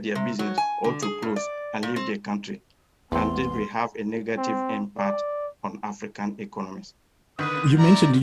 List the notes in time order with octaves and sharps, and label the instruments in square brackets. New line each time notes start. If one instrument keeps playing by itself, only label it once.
[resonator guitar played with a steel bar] C3
F#3
G#5
D3
G#4
G2
D5
A#2
C4
[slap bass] A1 [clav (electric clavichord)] E2 C4 [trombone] B3 [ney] C6
[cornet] C4
D5
[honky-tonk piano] D3 D#3 [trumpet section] B4 [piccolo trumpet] D#6
[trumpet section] E4 A#5 [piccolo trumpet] D5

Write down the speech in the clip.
their business or to close and leave the country. And this will have a negative impact on African economies. You mentioned in